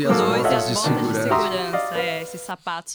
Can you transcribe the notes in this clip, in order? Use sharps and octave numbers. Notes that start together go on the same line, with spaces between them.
G#2 F#3 A#3 A4 D6
F4 A4 C#5 D#5 E5 F#5
B2 D#3 D4
F#4 G4 E5 A#5 C6 D#6
D5 D#5 F5
B4 F5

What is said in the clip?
e as 752 botas, e as de, botas segurança. de segurança. É, esses sapatos